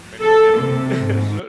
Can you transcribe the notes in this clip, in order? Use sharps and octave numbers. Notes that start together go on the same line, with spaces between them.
A4
C3
G#2